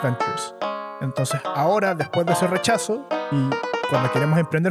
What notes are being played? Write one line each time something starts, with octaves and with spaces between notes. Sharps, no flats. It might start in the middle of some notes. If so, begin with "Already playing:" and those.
Already playing: F#3 A#3 C#4
A4
G#3 C#4
D#5
E5
D#3 F#3
F5
G5
F#5
F3 A#3 D#4 F5
D#5
D5
B4
G3 B3 D#4
A#4
B4
A#4
B4
D#3 G#3 C4 D#4 A#4
B4
A#4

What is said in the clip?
Ventures. Entonces, ahora, después de ese rechazo, y cuando queremos emprender